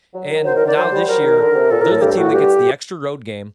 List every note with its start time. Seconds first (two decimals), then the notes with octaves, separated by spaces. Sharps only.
0.13 F#3
0.30 D#3
0.44 F#3 C5
0.55 D#3 A#4
0.65 D#3 D5
0.76 F#3 C5
0.92 G3
1.08 F#3 A#4
1.23 D#3
1.39 D3
1.55 C3
1.71 A#2 A4
1.80 A2 A#4
1.91 A2 A4
2.02 G2 G4
2.17 A2 F#4
2.33 G2 G4